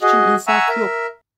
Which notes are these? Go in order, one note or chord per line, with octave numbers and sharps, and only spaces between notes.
F#4 G#4 D#5
E5 F#5 G#5 A#5 C#6 E6
A#4 E5